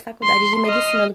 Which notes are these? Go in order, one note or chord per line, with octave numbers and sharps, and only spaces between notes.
C6
D#5 F6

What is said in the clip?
faculdades de medicina do